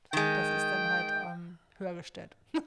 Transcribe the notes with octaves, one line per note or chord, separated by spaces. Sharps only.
D#3 G#3 G5